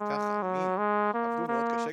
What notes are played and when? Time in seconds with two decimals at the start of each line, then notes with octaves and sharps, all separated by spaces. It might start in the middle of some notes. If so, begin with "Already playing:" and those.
Already playing: G#3
0.42 F#3
0.78 G#3
1.14 A#3
1.48 A#3